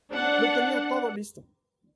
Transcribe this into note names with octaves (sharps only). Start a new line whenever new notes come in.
D4 F#5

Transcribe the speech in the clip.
lo tenía todo listo